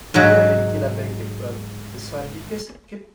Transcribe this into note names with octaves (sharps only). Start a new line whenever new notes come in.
G#2 F#3